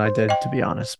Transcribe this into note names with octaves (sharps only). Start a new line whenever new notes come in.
C5
D#5 G5